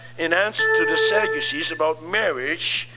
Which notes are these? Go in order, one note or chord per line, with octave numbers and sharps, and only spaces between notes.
A4 A6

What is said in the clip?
in answer to the Sadducees about marriage